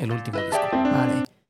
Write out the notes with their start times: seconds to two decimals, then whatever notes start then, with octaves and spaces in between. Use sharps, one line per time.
0.11 A#2
0.33 E4 B4 D#5
0.52 G4 G#4 D5 E5 G5 A5
0.72 C4
0.85 D4